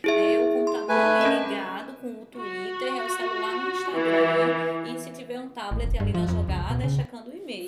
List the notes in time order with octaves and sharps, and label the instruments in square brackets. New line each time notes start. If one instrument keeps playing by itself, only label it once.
[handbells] E4 G#4 E5
C6
[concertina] A3 B4 G#5
[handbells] C#4 A#4 D#5
[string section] F#4
E3
[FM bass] A1
F1
G2
F3
F2
C#2
B2
C#3